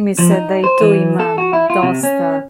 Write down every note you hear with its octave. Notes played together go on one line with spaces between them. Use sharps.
F3
D#4
C5
E3
A4
F#4
E4
F4
C3
C#4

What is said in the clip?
mi se da i tu ima dosta